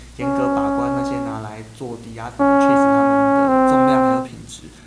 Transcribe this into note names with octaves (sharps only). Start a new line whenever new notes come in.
C#4
C#4
C4